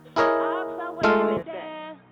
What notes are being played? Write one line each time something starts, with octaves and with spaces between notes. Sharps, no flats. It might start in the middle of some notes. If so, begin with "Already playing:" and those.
E4 G#4 A#4 C#5 D#5
G#3 A3 F4 A4 F5